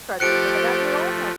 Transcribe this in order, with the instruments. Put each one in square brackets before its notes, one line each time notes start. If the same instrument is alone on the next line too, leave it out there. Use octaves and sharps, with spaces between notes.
[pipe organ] F3 A3 [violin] G4 [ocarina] C5 [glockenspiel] F#6 C#7 D7